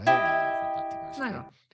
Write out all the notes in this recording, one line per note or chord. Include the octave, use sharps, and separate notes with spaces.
E4 G4 D#5